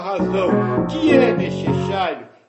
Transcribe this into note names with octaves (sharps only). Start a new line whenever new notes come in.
B1
B2 G#3
A#1
A#2 F3 A#3 C#4
F#1
F#2 C#3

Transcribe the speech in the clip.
razão, que é necessário